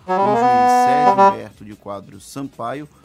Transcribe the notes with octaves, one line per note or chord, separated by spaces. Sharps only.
F#3
G3
G#3
A#3
B3
G3
G3